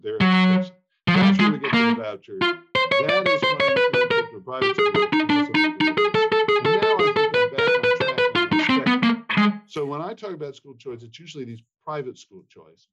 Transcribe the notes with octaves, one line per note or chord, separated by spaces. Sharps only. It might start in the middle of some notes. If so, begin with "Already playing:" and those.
F#3
F3
F#3
G3
G#3
A#3
F4
C5
C#5
D5
C#5
C5
C#5
B4
B4
A#4
G4
G#4
G#4
D#4
D4
D#4
D#4
G#4
A4
A4
G#4
A4
A4
G#4
A4
B4
A#4
B4
B4
C5
B4
F4
D#4
C4
B3
A#3
G#3